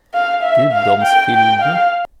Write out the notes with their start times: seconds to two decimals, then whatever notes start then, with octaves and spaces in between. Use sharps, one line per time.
0.14 F5
0.43 E5
0.72 F5
1.02 G5
1.33 G5
1.62 F5